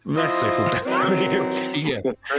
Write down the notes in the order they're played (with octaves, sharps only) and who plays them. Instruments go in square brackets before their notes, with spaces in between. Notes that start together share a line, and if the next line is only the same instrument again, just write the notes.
[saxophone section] F3 C4 E4 F4 D#5
D#3 E3 F#3 C4